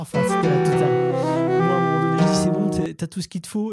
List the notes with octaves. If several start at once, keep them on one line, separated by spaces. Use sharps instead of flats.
F#3 A3 B4
G4
E3 G3 F#4
C3 E3
C4
D#4
E4
F#4
G4
D#3 F#3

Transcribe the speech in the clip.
Enfin, c'était la totale. Moi, à un moment donné, je dis c'est bon, t'as tout ce qu'il te faut,